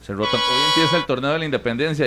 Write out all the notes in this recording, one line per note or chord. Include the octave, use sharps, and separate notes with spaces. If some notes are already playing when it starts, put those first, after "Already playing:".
C#4 B4 B5 C#6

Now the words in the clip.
Se rotan. Hoy empieza el torneo de la independencia.